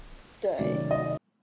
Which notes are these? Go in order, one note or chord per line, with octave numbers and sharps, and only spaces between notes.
C3 D#3 F#3 A3 C#4 D5
D#5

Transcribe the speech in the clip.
对。